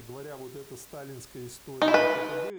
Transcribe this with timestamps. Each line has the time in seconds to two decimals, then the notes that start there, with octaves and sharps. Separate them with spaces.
1.82 D#4
1.88 E4
1.94 B4